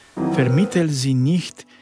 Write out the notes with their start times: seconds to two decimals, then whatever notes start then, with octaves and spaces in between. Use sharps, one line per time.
0.17 F2 D#3 E3 F#3
0.34 C4 A#4 B4
0.61 B3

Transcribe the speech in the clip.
vermittelt sie nicht